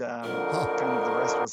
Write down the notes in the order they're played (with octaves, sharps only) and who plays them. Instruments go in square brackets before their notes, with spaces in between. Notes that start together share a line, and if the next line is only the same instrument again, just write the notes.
[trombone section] F2 D3 F#3 A#3 D#4 [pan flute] A#4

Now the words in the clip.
um, huh. kind of the rest was